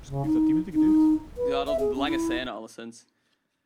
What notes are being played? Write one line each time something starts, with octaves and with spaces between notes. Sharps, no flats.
C#3
D#4
D#4
B4
E5
G#4
C#4
E4